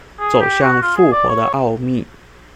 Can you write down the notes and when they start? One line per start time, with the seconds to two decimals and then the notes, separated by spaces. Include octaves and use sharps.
0.20 G#4
0.41 G4
0.61 F#4
0.82 F4
0.97 G#4
1.12 D5
1.29 C#5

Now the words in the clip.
走向复活的奥秘，